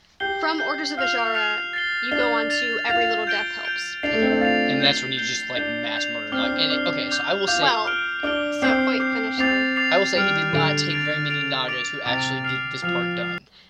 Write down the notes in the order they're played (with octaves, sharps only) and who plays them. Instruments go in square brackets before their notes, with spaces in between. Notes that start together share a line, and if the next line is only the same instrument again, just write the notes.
[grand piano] G4 [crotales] G6 C7 G7
[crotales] G6 C7 G7
[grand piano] F4 [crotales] F6 C7 F7
[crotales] F6 C7 F7
A6 C7 G7
[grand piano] D4 [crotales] A6 C7 G7
[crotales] A6 F7
[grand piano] F4 [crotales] A6 F7
[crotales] G6 D7 G7
G6 D7 G7
[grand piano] D4 [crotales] A6 C7 F7
[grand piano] A3
C4
D4
[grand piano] F4 [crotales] A6 C7 F7
[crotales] G6 C7 G7
G6 C7 G7
[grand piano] D4 [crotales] G6 C7 F7
[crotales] G6 C7 F7
[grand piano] C4 [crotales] D6 F6 C7 G7
[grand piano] D4
C4
[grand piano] D4 [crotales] D6 F6 C7 G7
[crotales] D6 G6 F7
[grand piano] F4 [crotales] D6 G6 F7
[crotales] D6 F6 D7 G7
[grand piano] D4 [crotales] D6 F6 D7 G7
[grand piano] C4 [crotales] D6 G6 C7
[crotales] D6 G6 C7
[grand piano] C4 [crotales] D6 A6 C7 F7
[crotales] D6 A6 C7 F7
[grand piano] G3 [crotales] F6 D7 F7
[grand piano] D3 [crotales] F6 D7 F7
[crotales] A6 D7 F7
A6 D7 F7
D6 A6 D7 F7
[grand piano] C3 [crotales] D6 A6 D7 F7
[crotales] F6 C7 F7
[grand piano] F3 [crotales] F6 C7 F7
[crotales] F6 C7 F7